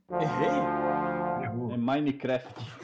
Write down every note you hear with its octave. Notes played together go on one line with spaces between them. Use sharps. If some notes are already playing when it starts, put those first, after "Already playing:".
D2 F3